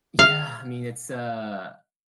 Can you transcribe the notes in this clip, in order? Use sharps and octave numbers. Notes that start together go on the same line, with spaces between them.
F5